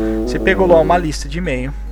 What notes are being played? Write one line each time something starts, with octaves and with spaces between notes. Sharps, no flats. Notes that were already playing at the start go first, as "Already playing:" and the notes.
Already playing: A2
B2
A2
G2
F#2
F#2